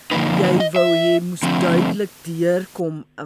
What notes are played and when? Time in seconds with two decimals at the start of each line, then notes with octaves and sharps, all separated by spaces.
0.11 D3 F3 A#3 D#4 B4
0.44 B4
0.60 D#5
0.76 E5
1.43 D3 F3 A3 C4